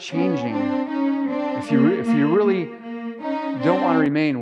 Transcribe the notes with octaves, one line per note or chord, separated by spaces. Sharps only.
B3 C#4
C4 D4
C#4 D#4
C4 D4
A#3
A#3
A#3
A#3
C#4 D#4
C4 D4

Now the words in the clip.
changing. If you, re- if you really don't want to remain